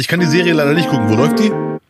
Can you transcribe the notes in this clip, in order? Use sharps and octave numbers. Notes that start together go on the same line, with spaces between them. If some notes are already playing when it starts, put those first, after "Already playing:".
D#3 A#3
C3
D3
D#3 C4
A#3
D#3
A#3
D3
C3 A3
D#3